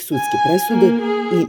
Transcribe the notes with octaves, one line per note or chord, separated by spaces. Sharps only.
G#5
A#3
G#4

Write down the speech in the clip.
sudske presude i